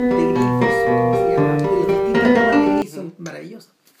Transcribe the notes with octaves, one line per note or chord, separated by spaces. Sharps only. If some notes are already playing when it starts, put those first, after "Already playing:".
Already playing: B3
G3
B2
G3 A#3
B2
G3
D3
G3
G3
F#2 A#3
B3
A#3
G3
D4
G3